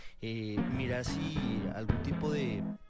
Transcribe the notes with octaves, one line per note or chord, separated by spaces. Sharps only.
F3 A#3 C#4
E2 A2 G3
G1 C2 C#4
D#1 B1 G3 C#4
D#1 F2 A3 B3
E3 G#3 C4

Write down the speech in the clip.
Eh, ¿Mirar si algún tipo de,